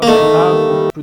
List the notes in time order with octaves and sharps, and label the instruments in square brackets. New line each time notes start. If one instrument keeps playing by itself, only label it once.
[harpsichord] A#3
[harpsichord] A3 [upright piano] D#4
[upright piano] D#3
G3
A#3
G3